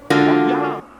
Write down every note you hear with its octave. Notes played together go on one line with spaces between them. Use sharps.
D3 G#3 A#3 D4 F4 F#4